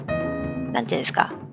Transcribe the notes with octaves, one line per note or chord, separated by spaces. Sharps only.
E2 D#5
C#3
E2
C3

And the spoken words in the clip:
なんていうんですか、